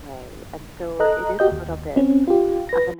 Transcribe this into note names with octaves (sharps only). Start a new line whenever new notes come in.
A4 D#5 A#5 F#6
F#4 G4 D#5 G6
D#2
C4 C#4
F4 G4
B4 A#6